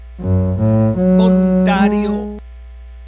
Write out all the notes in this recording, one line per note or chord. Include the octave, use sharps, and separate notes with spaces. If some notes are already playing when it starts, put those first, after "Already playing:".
F#2
A2
F#3
G#3